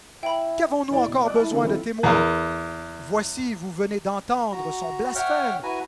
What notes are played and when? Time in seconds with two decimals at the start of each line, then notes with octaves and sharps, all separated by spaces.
0.23 E4 G5 B5
0.90 F#1 E4 D5
1.08 B2
1.24 D5 D#5 D6 F#6
1.36 E4 A5
1.51 D3 E3 A#3 C4
1.63 B1 C4 E4 F4 A4
2.03 E2 A#4
4.52 F#4 A#5
5.15 C#5 E5 F#5 G5 F6
5.63 E4 F#4 B4 G#5 A#5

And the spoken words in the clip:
Qu'avons-nous encore besoin de témoins? Voici, vous venez d'entendre son blasphème.